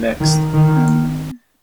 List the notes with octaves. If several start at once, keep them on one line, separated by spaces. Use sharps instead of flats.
D#3
D#3